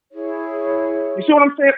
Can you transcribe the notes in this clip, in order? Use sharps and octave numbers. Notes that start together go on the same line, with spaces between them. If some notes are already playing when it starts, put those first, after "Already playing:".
E4 G#4 C#5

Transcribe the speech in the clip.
see what I'm saying?